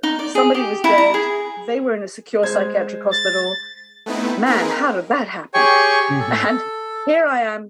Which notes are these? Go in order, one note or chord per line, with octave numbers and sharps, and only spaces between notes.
D#4
D5
G#4
G4
E4
A#5
G#4
G#3 C5 G#6
A6
A3 B3 C4 D#4 E4 B4
A#3 C4 D#4 G#4 A#4 B4
G4 G#4 C#5 G5 G#5 C#6
A4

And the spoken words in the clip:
somebody was dead. They were in a secure psychiatric hospital. Man, how did that happen? Mm-hmm. And here I am.